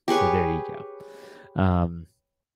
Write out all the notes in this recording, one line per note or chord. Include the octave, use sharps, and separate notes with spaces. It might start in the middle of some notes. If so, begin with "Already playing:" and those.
G4 G#4 B4 C#5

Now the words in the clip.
So there you go. Um,